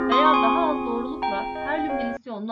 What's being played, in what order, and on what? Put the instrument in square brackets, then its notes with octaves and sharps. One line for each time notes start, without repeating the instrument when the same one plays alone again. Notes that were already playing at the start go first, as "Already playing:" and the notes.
Already playing: [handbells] C4 F4 G#4
C6 D#6
C#6
G#5 C6
G5 A#5
D#5 G5
G5
C#5 F5